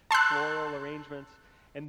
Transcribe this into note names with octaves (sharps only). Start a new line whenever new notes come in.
A5 C6 E6 F#6